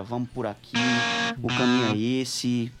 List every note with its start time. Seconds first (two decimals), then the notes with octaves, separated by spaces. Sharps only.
0.76 A#3 C#4
1.50 B2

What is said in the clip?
vamos por aqui, o caminho é esse,